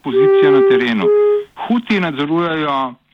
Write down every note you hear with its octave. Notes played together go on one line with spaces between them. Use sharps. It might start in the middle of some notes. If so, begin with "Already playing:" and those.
G4
G#4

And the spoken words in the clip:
pozicija na terenu. Huti nadzorujejo